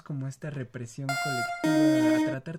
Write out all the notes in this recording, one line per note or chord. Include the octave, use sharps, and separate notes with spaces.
F5
D#4